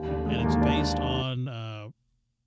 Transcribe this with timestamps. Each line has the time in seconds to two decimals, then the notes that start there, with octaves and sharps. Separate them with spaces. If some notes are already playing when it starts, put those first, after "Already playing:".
Already playing: D#2 G4
0.08 D3
0.26 D#2 G#3
0.38 A#3
0.44 D#2
0.62 D4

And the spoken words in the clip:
and it's based on uh,